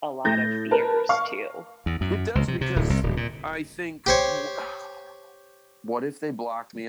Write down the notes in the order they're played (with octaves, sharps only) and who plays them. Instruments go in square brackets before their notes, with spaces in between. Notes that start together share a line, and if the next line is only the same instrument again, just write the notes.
[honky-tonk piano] A2 G6 A6 A#6
A#4 B4 A5
F5 C#6 F6
[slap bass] E2
F#2
C#2
C3
C3
D1
C2
D1
A#2
[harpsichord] G4 C5 C#5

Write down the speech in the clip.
a lot of fears too. It does because I think, what if they block me